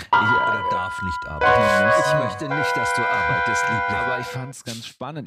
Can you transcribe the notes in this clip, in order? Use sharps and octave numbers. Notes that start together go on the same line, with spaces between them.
B5 F6
B4 C#5 D#5 F#5 C6 C#6 G#6
B4 F5 G5